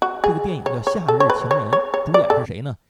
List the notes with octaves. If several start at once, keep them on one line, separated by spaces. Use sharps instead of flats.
F#4
G#4
C#5
C#5
A4
C#5
B4
C#5
C#5
C#5
D5
A4